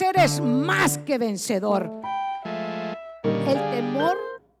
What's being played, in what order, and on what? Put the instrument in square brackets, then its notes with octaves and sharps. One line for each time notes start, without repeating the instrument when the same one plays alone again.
[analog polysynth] D3
[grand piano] A3
[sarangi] G5 [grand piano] B5
[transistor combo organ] F3 G#3 A3 [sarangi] E5
[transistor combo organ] A#2 D3 C#4 [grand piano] D#3 G3 A#3 [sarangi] D#4
[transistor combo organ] D3 G3 [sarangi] G#4 [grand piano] D5 F5 G#5
[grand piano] A#4 G6 G7 [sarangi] C5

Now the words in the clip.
eres más que vencedor. El temor,